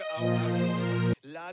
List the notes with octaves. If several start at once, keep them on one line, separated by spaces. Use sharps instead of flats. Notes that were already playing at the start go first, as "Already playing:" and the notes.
Already playing: D#5
A#2 F3
C5
A#2 F3 A#4